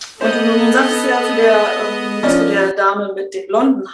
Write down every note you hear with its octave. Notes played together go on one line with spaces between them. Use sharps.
B3 A4 C5 D#5
F3 C#4 D4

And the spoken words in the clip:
und nun, nun sagtest du ja zu der, ähm, zu der Dame mit den blonden